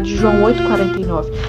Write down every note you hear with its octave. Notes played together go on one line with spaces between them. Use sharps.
F4
F4